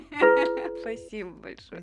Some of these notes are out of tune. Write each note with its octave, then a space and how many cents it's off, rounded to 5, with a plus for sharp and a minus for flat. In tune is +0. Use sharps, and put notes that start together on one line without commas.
F4 -45 G#4 +35 B4 +30